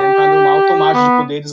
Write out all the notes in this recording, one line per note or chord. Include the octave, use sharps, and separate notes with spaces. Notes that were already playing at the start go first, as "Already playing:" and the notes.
Already playing: G4
B3